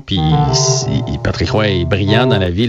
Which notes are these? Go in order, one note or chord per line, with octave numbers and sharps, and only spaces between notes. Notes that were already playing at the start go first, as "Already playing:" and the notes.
D#3
D3
C3
C3
A#2
C3
C3
C3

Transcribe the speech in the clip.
Puis Patrick Roy est brillant dans la vie.